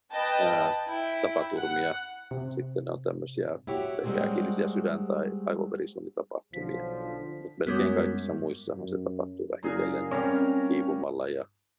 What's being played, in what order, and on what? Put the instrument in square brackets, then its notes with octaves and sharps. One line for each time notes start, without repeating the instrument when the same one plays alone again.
[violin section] B4 D#5 G5 A5
E4 G5
F#5
[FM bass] C3
[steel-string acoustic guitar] E4 F#4 G4 C#5
G3 G#3 A#3 C4 C#4 F#4
[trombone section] B1 D3 F3 [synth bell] B6
[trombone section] F#2 [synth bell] G3 G#3 B3
[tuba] F#2
[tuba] F#1 [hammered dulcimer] A#2 G#4 A#4
[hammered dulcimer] G3 A#4 A#5 [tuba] C4 [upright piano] C#4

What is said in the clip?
ää, tapaturmia, sitten on tämmöisiä ehkä äkillisiä sydän- tai aivoverisuonitapahtumia, mutta melkein kaikissa muissahan se tapahtuu vähitellen hiipumalla ja